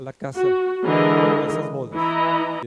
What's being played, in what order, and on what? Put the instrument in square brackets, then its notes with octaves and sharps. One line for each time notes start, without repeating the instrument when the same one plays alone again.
[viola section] F#4
D3 E3 G#3 A#4 D#5
E3 E4 D#5 A#5